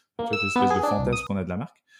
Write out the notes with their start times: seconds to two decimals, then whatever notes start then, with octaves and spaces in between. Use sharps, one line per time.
0.19 A#3
0.33 E6
0.56 B3
0.70 G#4
0.83 D4
0.99 C2
1.13 D#6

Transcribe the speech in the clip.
tu vois, cette espèce de fantasme qu'on a de la marque.